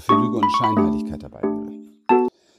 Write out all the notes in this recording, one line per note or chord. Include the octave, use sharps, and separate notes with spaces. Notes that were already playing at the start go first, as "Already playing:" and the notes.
A3 D4 G4 C#6
B5
C#6
B5
A3 D4 G4
A3 D4 G4
B3 F#4 A4 A5